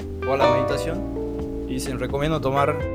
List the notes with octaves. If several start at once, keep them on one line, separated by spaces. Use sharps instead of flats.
A#3 D#4 F#4 G#4 D5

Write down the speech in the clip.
o a la meditación. Dicen, recomiendo tomar